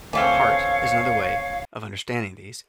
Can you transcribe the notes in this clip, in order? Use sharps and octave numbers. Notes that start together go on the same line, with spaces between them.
D2 E3 A3 C4 C#5 F5 A5 F6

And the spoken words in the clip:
heart is another way of understanding these.